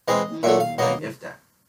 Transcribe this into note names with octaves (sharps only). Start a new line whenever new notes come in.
E3 G#3 C4 D#5
A#2 F#3 A3 E5
F5
B2 F#3 A#3 D#5